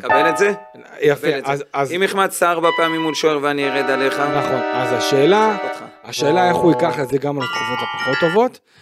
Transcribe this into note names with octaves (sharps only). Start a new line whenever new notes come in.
D#5 F#5 A5
B5
D#4 G4 D5 E5 F#5 E6
B2
B5 D6 F6 B6 F7 F#7
A5 A#6 B6 C#7
G#5 C6 G7
F6 A#6 D7 F#7
F6 G#6 A6 B6 E7 F#7